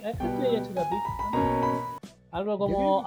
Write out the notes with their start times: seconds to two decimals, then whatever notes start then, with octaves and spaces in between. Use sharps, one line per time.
0.20 B2 G3 B3 G5
0.77 G#5
0.92 A#5
1.05 B5
1.19 B5
1.33 B2 A#3 C#4 A#5
1.63 B5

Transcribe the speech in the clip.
A ver qué estudiaría Chocapic, weón. Algo como.